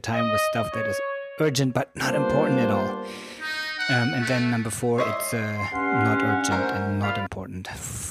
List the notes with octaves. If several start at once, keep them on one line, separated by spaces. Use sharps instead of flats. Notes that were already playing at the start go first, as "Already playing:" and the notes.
D#5
C#5
G3 A#3 B3 D4 F4 C5
D#4
F#5
A3
C#5 D#5 E5 C6
G2 C#4 F#5
A3 A#4 C5
F4 D5 F5 B5 F6